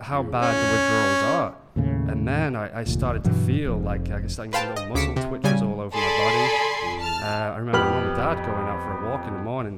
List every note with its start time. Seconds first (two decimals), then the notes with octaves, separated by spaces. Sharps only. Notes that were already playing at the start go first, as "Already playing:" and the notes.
0.42 C#4
1.76 D#2 A2 C#3
2.86 F1 D2 A#2
3.25 G2 B2 E3 F#3
3.65 F1 F2
4.53 B4 C5 F5 G5 A5
4.76 D#5
4.94 D2 C#3 D6 B6 C#7 E7
5.16 C3
5.44 C#3 G3 G#5
5.93 G#4 A4 D5 G#5 B5 C6
7.00 A5 F6
7.73 F2 B3 G4 B5 F6 F#7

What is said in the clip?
how you were, bad the yeah. withdrawals are. And then I, I started to feel like I started getting little muscle twitches all over my body. Mm. Uh, I remember my mum and dad going out for a walk in the morning.